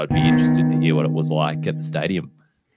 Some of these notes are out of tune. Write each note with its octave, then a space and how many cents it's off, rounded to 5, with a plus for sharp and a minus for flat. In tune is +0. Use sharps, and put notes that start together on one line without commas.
D#3 +0 B3 +0